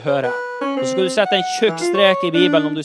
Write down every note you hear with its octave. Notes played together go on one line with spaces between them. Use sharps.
C5
B4
C#4
C4
F#5
E3
F4
C#5
D4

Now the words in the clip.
høre. Og så skal du sette en tjukk strek i Bibelen om du